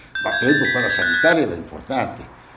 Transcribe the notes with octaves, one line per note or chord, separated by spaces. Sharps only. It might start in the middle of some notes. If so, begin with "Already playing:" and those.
G6
G#6
A6
B6
A6
G#6
F#6
F#6